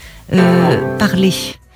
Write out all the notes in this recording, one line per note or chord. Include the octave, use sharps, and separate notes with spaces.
G2 C3 A3 G4